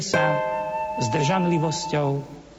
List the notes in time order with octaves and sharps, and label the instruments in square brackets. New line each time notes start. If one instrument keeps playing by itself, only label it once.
[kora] C5 [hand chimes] D#5 [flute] A5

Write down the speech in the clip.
sa zdržanlivosťou